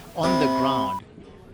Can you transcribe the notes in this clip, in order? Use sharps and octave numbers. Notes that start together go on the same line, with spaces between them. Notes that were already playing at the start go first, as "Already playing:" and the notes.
C3 B5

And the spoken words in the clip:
On the ground,